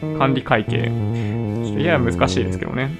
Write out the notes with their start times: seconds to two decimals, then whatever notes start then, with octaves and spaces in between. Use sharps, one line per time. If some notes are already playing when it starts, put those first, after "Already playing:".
0.02 D#3
0.68 A#2
1.00 G#2
1.10 A#2
1.22 G#2
1.33 A#2
1.44 G#2
1.55 A#2
1.67 G#2
1.96 F2
2.29 F#2